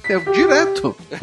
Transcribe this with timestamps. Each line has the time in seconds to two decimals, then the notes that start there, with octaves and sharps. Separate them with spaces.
0.04 B6
0.26 G4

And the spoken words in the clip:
É direto.